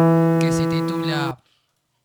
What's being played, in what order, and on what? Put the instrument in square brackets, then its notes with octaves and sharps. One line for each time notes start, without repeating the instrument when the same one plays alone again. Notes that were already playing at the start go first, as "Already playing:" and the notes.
Already playing: [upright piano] E3